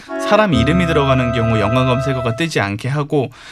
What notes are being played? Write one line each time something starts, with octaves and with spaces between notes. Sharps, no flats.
C#4 E4 F#4
D#2 C3 C5 E5 D#6